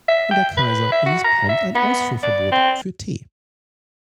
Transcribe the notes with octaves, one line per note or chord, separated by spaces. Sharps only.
E5
G5
B4
E5
F#4
A#5
E5
B3
D5
C4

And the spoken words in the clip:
und der Kaiser erließ prompt ein Ausfuhrverbot für Tee.